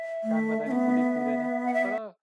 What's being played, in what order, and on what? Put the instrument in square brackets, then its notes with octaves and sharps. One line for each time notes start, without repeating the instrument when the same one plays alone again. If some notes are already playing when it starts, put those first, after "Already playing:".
Already playing: [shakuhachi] E5
[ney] A3
C#4
B3
[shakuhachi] F#5
E5